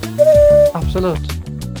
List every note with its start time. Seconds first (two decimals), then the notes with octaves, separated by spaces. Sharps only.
0.19 D5
0.25 D#5
0.32 D5